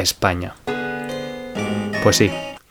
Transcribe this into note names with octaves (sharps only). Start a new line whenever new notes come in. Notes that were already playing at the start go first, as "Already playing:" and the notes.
D3 B3 G#4
C5
A1 G#2 G#3 F#4 G4 D6
E3 F#3 C4 D#5 A5 C#6
C#4 D#4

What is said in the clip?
España. Pues sí,